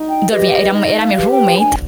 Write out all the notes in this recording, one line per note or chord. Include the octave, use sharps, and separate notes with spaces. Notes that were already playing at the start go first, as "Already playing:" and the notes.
Already playing: D#4
G5
G4 B4 D#5
D#5
D#4 D#5
F5
G4 B4
G5
B5
D4 G#5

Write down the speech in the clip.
dormía, era, era mi roommate